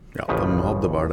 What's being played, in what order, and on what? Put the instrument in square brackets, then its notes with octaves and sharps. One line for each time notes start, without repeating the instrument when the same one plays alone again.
[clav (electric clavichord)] A1 D#2 C#3 F3 B4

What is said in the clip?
Ja, De hadde vel